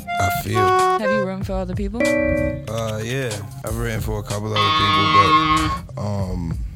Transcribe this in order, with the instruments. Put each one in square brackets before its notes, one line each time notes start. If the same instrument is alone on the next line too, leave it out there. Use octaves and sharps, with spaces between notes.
[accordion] F5
F#4
C5
[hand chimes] B3 D#4 C#5 D5 B6 D7
[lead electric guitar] D#3 [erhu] C#6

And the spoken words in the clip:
I feel. Have you written for other people? Uh, yeah, I've written for a couple other people, but um,